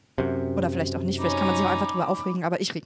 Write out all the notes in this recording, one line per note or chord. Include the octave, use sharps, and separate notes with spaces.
F#2 C3
C#4 D#4 B5 D6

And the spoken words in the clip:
Oder vielleicht auch nicht, vielleicht kann man sich auch einfach drüber aufregen, aber ich reg